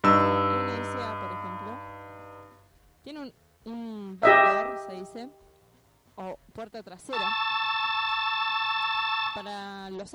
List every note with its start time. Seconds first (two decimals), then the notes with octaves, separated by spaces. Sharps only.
0.04 G2 D#4 E6
4.23 G4 D#5 E5
7.13 A5 C#6 E6 A6